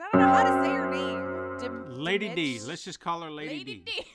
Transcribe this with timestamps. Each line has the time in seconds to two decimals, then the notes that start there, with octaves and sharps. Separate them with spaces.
0.13 F#2 C4